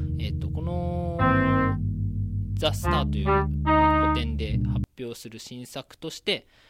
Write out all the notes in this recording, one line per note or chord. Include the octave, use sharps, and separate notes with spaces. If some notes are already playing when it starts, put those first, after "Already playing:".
Already playing: F1 D#2 D#3
G#1 G2 D#3 A#3 C4
D2 D3 F3 G#3
G3
D#4
C2 A#2 G3 D4